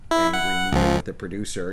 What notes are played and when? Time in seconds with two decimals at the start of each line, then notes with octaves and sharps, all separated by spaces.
0.11 E4
0.33 F#5
0.72 C#2 F3